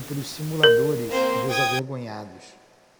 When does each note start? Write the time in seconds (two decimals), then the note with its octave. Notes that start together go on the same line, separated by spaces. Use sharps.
0.63 A#4
1.09 A#3 C4 C5
1.47 G5 D#6 G#6